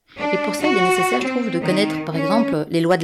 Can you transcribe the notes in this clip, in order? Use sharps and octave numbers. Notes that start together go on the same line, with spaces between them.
D4
F#4
C4
D#3
C#4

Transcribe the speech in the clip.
Et pour ça, il est nécessaire, je trouve, de connaître, par exemple, les lois de